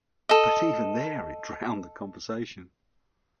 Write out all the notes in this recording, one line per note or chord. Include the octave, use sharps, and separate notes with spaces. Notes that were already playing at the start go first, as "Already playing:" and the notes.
A4 D#5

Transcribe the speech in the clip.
but even there it drowned the conversation.